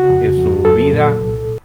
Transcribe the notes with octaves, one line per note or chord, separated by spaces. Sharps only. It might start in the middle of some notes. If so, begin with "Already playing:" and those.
Already playing: C#3 F#4
F2
F2
F#3 A4
A#2
C2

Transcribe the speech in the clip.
en su vida